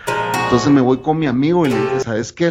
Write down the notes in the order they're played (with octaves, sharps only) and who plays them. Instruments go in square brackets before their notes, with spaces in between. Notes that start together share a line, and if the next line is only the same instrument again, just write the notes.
[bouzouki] A#2 F3 G#3 A#4
F#4 G#4
G#4
C3 F3 A3 G4 A4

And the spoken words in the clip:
Entonces me voy con mi amigo y le dije, ¿sabes qué?